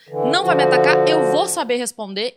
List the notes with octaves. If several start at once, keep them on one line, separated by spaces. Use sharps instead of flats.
D3 E3
D3 F3 F#4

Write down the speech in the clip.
não vai me atacar, eu vou saber responder.